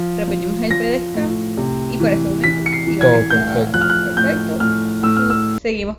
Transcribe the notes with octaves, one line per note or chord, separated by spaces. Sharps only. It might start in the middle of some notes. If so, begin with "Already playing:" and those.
Already playing: F3
F3
F3 A#6
A2
C3
E3
E3 B6
C#7
C7
E3
G#6
A2 G6
F3 F#6
F6
F#6
A2 G6
A2 F6
A2 E6
F6
E6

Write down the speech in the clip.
repetimos el PDSCAM y para ese momento iba Todo perfecto. Perfecto. Su- seguimos